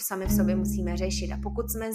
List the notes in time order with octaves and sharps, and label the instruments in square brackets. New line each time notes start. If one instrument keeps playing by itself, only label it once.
[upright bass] C2 G#3